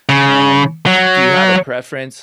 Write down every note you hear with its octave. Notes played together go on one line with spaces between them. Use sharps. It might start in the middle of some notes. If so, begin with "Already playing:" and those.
C#3
F#3